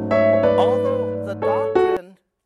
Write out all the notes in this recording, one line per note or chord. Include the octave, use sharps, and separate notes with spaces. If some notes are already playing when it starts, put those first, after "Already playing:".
Already playing: G#2 F#3 A3 C#4
C#5 E5
C#5
B4 D5
A4 C#5
F#4 A4